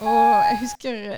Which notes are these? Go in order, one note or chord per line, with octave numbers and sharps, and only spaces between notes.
G#5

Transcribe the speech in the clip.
Og jeg husker